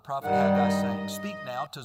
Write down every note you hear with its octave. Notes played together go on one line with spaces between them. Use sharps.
G2 D#3 G3 F#5
D#5
D#5